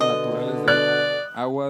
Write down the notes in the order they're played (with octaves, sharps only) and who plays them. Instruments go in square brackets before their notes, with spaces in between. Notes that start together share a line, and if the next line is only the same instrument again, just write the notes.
[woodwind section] B2 D3 [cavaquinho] D#5
[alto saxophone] D5 [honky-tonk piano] F#6